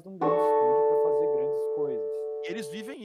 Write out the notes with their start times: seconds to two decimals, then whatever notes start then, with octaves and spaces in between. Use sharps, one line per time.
0.21 F#4 A4 D5 C#6